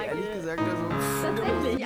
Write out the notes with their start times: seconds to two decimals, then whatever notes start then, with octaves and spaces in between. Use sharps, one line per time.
0.11 A#4
0.58 A2 E3 D#4
0.90 C#2 C#3
1.45 E2 F3 G#4 C5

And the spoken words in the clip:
ehrlich gesagt. Also, pff, Tatsächlich,